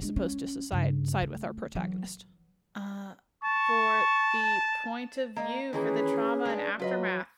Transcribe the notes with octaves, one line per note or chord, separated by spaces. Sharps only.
G#3 D4
C#4
G2 C#3
A3
E3 F#3
A5 C#6
A#3 D#5
D#3 E3 A#3 C#4 G#4 B4
G#3 D4
F#3 F4 B4 D#5